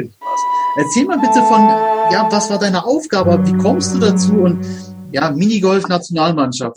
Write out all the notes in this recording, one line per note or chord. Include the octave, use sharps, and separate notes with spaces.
B5
A3 A5
G2 F#3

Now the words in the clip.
was. Erzähl mal bitte von, ja, was war deine Aufgabe? Wie kommst du dazu? Und ja, Minigolf-Nationalmannschaft.